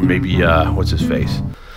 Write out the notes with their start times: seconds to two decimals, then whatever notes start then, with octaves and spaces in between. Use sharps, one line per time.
0.03 A1 C3 C#4
0.31 D#2 G#2 C3 F#3
0.55 D#2 A2 D4
1.00 E3 A3 B3
1.20 E1 E2 G2 C#3